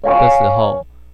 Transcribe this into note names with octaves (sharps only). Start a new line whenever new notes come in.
C#5 F5 G#5 C#6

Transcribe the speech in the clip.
的时候，